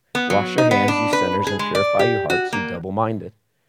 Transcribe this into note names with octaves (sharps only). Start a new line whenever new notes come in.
B3
F#3
D#4
B3
D4
B4
G#4
G#3
D5
G4
F#4
A#3